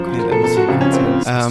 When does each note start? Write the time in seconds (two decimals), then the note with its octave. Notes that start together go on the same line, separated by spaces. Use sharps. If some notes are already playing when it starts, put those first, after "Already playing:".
Already playing: F#2 F3 C5
0.19 A#4
0.31 A4
0.44 A4
0.57 F#4
0.68 F2 C#3 F3
0.81 C#4
0.93 C4
1.05 C4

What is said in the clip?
Gott, Nee, den leider muss ich dir gleich mal zeigen. Das.